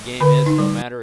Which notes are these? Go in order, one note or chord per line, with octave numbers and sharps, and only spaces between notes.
D3 B4
D#4
G3